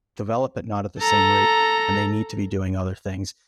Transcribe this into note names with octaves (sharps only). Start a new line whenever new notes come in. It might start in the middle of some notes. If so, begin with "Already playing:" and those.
A4 A#5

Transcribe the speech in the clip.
develop, but not at the same rate. And they need to be doing other things.